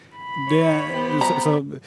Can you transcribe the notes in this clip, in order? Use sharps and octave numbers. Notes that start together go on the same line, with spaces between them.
B5
C#5
B3 G4 C5
A#5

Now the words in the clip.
det, så, så,